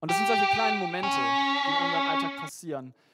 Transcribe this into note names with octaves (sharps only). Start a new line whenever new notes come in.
G4
C#4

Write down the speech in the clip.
Und das sind solche kleinen Momente, die in unserem Alltag passieren.